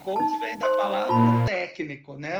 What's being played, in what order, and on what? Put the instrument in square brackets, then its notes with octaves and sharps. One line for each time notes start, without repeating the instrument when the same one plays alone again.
[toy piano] D#4 A5
C5 C6
[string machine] A#2 [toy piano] F4 A5 B5